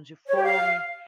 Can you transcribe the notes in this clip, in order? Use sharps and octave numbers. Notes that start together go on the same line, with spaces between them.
C#5
G4
F5